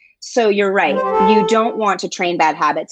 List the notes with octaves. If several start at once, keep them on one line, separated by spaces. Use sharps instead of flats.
G3
C5
G4
A4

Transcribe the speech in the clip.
So you're right. You don't want to train bad habits.